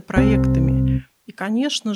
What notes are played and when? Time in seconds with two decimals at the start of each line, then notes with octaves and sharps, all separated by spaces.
0.17 C2 C3 C4